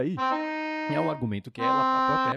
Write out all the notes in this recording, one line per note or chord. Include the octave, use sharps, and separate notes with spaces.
C4
D#4
C4